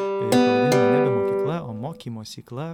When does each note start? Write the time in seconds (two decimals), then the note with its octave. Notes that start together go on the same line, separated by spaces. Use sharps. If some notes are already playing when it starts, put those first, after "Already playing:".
Already playing: G3
0.32 B3
0.72 G3